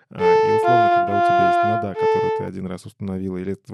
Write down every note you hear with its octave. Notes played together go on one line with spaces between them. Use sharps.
A4
F4
F4
A4